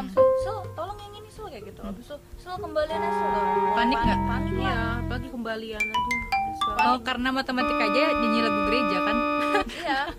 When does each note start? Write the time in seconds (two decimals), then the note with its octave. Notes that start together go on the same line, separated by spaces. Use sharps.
0.17 C5
2.89 G3 G#4 A#5
4.04 F1 G3 E4
5.80 D7
5.94 B5
6.11 C7
6.32 G5
6.61 D6
6.79 A5
7.60 D4 D#6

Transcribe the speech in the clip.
Hmm. bisa Sil tolong yang ini Sil kayak gitu habis itu Sil kembalian Sil lah mulai Panik panik nggak? panik Iya, lah apalagi kembalian aduh. Panik. Oh, karena matematika aja nyanyi lagu gereja kan? iya